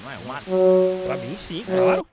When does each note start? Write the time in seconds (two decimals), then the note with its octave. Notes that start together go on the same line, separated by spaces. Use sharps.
0.48 F#3
1.68 F#3